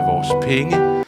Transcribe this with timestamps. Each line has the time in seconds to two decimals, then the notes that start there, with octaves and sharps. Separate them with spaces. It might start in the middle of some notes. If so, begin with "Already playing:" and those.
Already playing: E2 D3 G3 B3 F#5
0.30 B4
0.72 G4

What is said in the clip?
vores penge